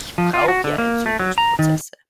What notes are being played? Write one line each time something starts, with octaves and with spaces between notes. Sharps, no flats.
F3
F4
F#4
D3
A#3
A3
F#3
A#5
D#3